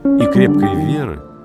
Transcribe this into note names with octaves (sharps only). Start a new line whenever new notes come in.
C#4
D5
G3
D3
G4
D#3